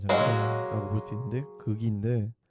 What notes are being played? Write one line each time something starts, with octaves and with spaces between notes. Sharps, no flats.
F#3 G#3 A#3 C#4 F#4